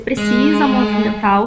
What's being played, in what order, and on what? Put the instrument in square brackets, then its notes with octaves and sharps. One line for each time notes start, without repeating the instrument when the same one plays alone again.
[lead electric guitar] G#3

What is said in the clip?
precisa movimentar o